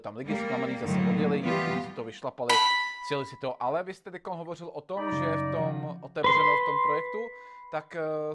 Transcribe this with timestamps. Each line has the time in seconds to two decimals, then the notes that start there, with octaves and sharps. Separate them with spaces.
0.25 G3 A#3
0.84 A2 D3 D#3 F#3 A#3
1.41 E3 G3 B3 F4 G4
2.50 B5
4.97 D#4 D5 B5
5.12 F#2 C#3 G3
5.57 C#3 F3 F#4
6.24 B4 C6